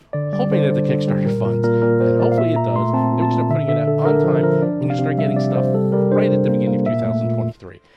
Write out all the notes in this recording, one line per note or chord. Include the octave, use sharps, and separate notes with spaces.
D3 D5
G3 D5
D3 C5
D3
D3
G3
A#2 A#4
A#2 A#4
A#2 A#4
A#2 A#4
A#2 C5
A#2 D5
F5
A#2 E5
A#2 A#5
A3 C6
C4 A5
A#2
A5
A#2
D3 E5
D3 E5
D3 A4
D3 A#4
F3
F3 A#4
D4 D5
C3
F5
C3
G3 E5
C3 D5
C3 C5
G3 A4
G3 A#4
D4 C5
C3
A#3
A#3
A#2 E5
A3
A#2